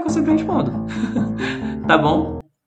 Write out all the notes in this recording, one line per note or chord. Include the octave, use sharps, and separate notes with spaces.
A1
A1
A1
A1
A2
A1
C3
D2
D2
E1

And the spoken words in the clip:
que eu sempre respondo. tá bom?